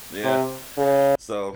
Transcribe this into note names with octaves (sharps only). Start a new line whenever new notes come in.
C3
C#3